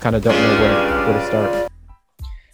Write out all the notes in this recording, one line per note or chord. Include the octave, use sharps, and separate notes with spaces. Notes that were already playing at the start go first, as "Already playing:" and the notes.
G2 C#3 G#3 C#4 F4 D5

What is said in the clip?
kind of don't know where to where to start?